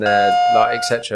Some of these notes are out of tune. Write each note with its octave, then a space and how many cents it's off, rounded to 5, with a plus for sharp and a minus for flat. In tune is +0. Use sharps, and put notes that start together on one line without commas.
F5 +35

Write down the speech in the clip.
their like etc.